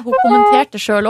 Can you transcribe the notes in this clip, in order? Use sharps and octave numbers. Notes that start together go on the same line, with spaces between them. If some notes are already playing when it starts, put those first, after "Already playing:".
C5
F#5
F5
G#4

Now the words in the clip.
hun kommenterte sjøl